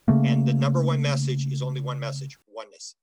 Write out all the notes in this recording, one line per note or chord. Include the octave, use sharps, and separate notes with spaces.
C#3 A3 A#3